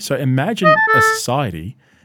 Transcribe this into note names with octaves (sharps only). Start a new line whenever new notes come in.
D#5
A5
A4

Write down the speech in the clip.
So imagine a society